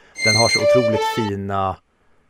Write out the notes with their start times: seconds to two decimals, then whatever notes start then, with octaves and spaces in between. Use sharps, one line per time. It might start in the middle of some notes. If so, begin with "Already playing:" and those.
0.20 C7
0.61 D5
0.95 A4